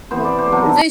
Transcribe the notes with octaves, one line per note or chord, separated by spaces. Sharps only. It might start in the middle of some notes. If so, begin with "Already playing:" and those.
C3 E3 B3 C5
D5
C5
C3 F#3 B3 A4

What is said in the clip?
Não tem. Esse, Gente.